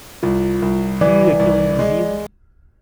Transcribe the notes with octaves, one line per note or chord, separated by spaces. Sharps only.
C2 F4
C2
E3 D5
C2
G#3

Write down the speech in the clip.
que aquele indivíduo